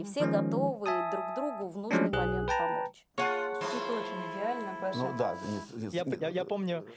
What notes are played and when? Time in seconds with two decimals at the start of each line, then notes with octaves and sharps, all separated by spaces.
0.20 D#3 F3 G#3 C#4
0.86 E5 G#5 A5 D#6
1.91 F3 F#3 G#3 A3 C#4 D4
2.13 B1 G#4 F#6
2.48 B4 G5 A5 A#5
3.18 A#3 F4 G#4 C#5 F#5 A5
3.61 F3 A3 E4 C5